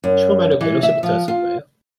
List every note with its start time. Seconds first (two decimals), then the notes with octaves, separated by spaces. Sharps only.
0.04 F#2
0.61 E3
0.83 E5
1.03 F3
1.28 F4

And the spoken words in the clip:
슈퍼마리오 갤럭시부터였을 거예요.